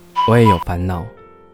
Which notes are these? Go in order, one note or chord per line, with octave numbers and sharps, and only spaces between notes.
B5
B5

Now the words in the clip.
我也有烦恼，